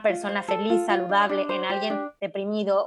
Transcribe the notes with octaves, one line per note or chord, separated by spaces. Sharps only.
F4
C5
A4
F4
F4
D4
D4
C5
G4
D4